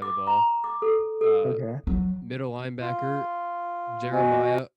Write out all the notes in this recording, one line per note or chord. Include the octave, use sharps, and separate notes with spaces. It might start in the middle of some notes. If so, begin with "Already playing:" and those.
D6
A#5
D6
A4
A4
F#3
F4
B3 F#4 D#5 G#5